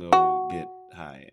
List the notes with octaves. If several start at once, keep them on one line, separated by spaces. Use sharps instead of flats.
F#4